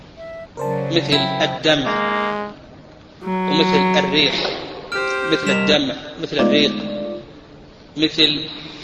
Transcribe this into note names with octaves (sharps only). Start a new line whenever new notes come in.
E5
C#3 F#3 A#4 C5 D5 A5
E4 G5
G#3 A#3
F#3
G4 C5 F6 D7
G3 A#4 D#5 B6 E7 F7
G#3 A3 B3 D#4 F4 D5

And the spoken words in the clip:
مثل الدمع ومثل الريح مثل الدمع مثل الريق مثل